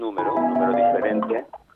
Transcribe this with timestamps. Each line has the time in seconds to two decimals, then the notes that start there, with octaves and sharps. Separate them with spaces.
0.18 E4 G#5 B5
0.36 B3 E5 G#5
0.55 B3 E5 G#5
0.73 A4 D5 F5
0.92 C4
1.02 C5 E5
1.11 A3